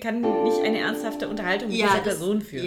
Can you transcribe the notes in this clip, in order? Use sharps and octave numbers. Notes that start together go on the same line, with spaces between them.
C4 D4 F4 G4 A4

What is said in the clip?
kann nicht eine ernsthafte Unterhaltung mit dieser das, Person führen.